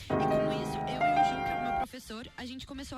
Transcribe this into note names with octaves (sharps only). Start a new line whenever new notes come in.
D2 C3 D#3 G#3 D#5
G5
D#5
F5
G5